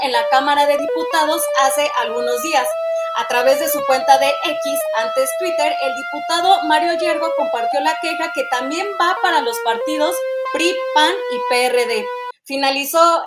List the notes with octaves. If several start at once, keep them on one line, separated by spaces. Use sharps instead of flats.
D5
E5
B4
B4
C#5
D5
D5
D#5
E5
E5
D5
C#5
D5
C#5
F5
E5
E5
D#5
E5
F5
E5
D#5
D5
C#5
E5
F5
G5
F5
E5
A#4
C5
C5
B4
B4